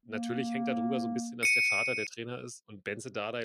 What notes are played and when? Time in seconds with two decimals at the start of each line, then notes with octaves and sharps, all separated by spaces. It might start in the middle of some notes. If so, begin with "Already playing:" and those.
0.06 A#3
1.43 C#7 D#7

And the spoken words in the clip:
Natürlich hängt darüber so ein bisschen, dass der Vater der Trainer ist und Benze Dardai